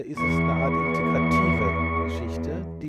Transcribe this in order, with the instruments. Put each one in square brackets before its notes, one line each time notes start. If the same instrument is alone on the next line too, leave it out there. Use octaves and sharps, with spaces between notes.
[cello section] E2 [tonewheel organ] C#6